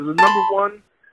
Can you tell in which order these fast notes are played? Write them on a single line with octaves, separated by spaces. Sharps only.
A5 C6 B5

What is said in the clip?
Is number one.